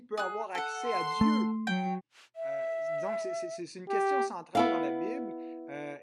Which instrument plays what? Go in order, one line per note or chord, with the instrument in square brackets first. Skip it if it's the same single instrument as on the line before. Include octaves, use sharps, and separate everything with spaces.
[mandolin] G#4 F#6
A4 F#5
[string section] C6
[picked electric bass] A3
[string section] F#3 [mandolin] G5
[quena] E5
[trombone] G4
[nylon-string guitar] B3 E4 F5